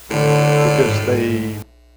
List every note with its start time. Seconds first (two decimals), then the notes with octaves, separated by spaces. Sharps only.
0.11 A2 D3
0.84 G#2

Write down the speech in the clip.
because they